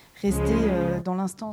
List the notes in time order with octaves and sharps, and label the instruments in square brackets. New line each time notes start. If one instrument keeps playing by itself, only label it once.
[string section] C#2 C#3 F3 G#3